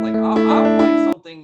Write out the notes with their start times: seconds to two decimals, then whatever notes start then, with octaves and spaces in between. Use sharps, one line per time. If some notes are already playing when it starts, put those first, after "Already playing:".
Already playing: A3 E4
0.14 A3
0.36 A3 E4
0.50 D4
0.57 A3
0.65 D4
0.79 D4 E4